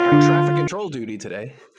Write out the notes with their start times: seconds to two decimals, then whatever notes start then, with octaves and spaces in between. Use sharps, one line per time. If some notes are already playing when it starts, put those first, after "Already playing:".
Already playing: F4
0.12 D3